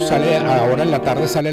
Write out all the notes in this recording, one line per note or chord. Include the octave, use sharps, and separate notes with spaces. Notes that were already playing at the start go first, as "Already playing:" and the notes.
Already playing: D#3 F4
A#3
G3
D#3
D#3 F#4
A#3
G3
D#3
B2 F4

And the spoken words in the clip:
sale, ahora en la tarde sale